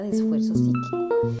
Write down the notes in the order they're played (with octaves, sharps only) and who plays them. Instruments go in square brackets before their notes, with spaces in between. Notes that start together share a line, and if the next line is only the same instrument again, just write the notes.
[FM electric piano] A3
B2
E6
F4
A#4
A#2